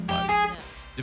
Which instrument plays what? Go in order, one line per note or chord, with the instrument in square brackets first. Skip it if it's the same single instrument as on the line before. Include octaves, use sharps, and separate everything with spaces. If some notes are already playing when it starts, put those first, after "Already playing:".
Already playing: [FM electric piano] F3 G#3 D4
[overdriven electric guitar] G4
G#4